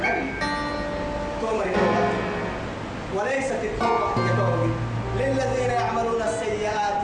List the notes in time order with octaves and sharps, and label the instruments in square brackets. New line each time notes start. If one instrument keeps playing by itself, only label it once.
[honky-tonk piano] G6 C#7 D7
[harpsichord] D4 [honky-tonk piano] A#6
[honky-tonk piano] A#1 F#3 G#3 [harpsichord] E2
[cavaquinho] F4 F#5 [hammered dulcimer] A#5 D6
[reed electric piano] A#2 [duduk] D#3 [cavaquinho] C5
[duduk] G4
[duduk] D4 [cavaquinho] B4 E5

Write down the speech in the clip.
قريب. توبة توبته وليست التوبة هي توبة. للذين يعملون السيئات